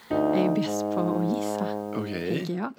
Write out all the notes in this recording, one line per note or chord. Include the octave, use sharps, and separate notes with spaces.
D2 D#4
G#2